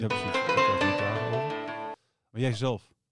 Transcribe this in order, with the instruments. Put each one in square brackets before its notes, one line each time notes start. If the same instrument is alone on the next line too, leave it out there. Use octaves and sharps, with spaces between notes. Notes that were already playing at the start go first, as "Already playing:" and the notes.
[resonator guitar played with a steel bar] A3 B3 B4
A2
C4 C5
F3 B4
C4 C5
A2
B2 D4 D5
B2
A3
A3
A2
A2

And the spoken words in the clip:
Ja, precies. Dus ik heb daar geen klagen over. Maar jij zelf?